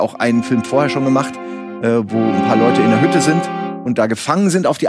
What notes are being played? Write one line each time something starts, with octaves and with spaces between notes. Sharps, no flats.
G#3 C4 F4
F3 G#3 C#4 G4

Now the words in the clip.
auch einen Film vorher schon gemacht, äh, wo ein paar Leute in der Hütte sind und da gefangen sind auf die